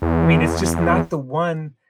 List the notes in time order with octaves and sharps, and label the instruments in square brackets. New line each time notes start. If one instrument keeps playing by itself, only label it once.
[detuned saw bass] E2